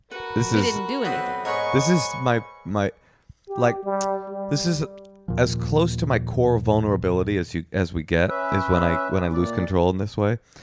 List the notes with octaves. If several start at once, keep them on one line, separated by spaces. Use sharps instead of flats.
F#4 A#4 B4
B1 B3 C4 B4
G#2 A#4 B4 C#5 D#5 G#5 C#6 D#6
G4
G3
G3
D#2 A#2 F3
C#4 B4 E5
A#2 D5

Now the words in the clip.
This You is didn't do anything. This is my my like this is as close to my core vulnerability as you as we get is when I when I lose control in this way.